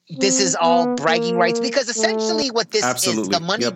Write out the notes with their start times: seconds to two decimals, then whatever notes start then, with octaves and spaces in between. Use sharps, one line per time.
0.18 C4
0.64 B3
1.08 A#3
1.97 A3